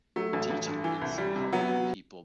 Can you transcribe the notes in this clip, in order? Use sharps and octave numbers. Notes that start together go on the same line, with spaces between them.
F#3 A3
A1
A1
G2
E3
C2
G3
C3
F#3 B3